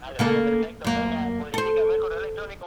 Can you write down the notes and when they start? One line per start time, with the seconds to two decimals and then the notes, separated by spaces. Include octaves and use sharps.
0.19 C#3 A#3 A4
0.84 F#2 A#3
1.54 A4 C5